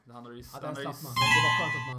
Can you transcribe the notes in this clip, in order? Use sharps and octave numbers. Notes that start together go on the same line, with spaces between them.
G#5 A5 B5 C6